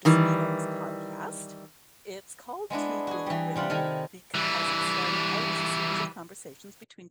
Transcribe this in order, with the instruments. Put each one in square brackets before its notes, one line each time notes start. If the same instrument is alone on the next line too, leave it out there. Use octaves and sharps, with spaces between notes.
[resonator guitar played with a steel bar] D#3 E3 G3
[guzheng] G#3 B3 D4 E4
F#4 G#4
E3 G3
C3 G3 F4 F#5
D#3 E4 A4 F5 G#5
[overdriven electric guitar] E3 G3